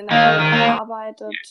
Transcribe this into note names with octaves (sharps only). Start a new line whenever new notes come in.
D#3 A#3
D#3
A#3